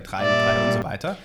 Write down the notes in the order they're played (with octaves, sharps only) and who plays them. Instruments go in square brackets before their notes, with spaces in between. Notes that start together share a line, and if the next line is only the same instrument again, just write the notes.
[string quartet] A#2 G3 D5 E5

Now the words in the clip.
3 eine 3 und so weiter.